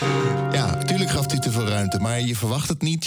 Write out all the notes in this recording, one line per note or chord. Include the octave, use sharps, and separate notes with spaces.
C#3 F#3 D#4 G4 A#4 F5 D#6